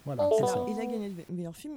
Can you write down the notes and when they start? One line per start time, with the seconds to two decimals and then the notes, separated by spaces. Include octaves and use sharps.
0.19 D4
0.31 A3
0.43 B3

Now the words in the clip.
Voilà, c'est Alors, ça. il a gagné le meilleur film.